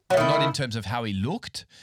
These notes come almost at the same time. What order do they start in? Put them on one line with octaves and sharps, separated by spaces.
F#3 A3 D#3 E4